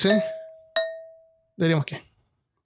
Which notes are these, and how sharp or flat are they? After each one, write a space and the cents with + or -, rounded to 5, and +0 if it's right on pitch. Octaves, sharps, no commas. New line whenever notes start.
E5 -45
E5 -20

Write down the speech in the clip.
Sí. Diríamos que.